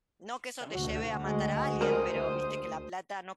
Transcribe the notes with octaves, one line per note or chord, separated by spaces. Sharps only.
D2 F#4
G#3
G3 A#4 C5 D#5 D#6